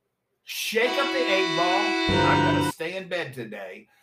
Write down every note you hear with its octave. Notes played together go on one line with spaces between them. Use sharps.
E4 F#4
F#6
G2 D3 F3 B4 A#5 G6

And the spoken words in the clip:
Shake up the eight ball. I'm going to stay in bed today.